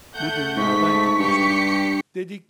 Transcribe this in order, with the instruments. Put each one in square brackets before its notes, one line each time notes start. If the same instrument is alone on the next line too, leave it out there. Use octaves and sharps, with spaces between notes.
[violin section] A3 F#5 G6
[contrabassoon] G#2 [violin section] A3 B6 [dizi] C#6
[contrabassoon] G2 [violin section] G4 B6 C#7